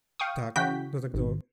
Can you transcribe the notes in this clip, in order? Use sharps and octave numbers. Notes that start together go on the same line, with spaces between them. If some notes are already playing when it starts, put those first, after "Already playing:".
F5 G5 C#6 D#6
C#3 E3 F#4 G5 G6 B6
G#1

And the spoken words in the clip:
tak, tak do